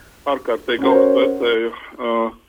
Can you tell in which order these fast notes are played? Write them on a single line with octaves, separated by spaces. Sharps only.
C#4 F#4 A#4 C5 C#5